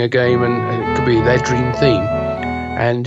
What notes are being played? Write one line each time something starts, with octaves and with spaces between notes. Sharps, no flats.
F#2 D3 A3 F#4
A2 E3 A3
E2 B2 G#3 A4
D2 D3 F#3 A3 A4
E2 D3 A3
D2 D3 A3 E5
E2 D3 F#3 A3
E2 B2 G#3 F#5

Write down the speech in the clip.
a game and, and it could be their dream theme, and